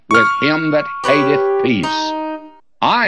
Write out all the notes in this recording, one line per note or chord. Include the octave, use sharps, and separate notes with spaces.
C#6 F6
G4 B4 C#5
D#4